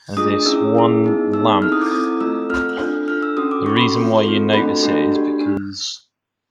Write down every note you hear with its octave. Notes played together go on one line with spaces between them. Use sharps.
A3 D4 F4 G#4 D#6
C#4 E4 G#4 E6
C#4 E4 G#4
B3 D#4 G#4
B3 D#4 G#4 E6
C4 E4 A4 F6
D#6
D6
C4 E4 A4 D#6
A3 C4 F4 A4 E6
A3 C4 F4 A4 F6
D4 F4 A4
D4 F4 A4 F6
E6
C#4 F#4 A4 D#6
D6
C#4 F#4 A4 C#6
B5
C6
C4 F4 A4
C4 F4 A4
A3 D4 F#4 A4 B5
A3 D4 F#4 A4
D4 G4
D4 G4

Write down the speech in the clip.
this one lamp. The reason why you notice it is because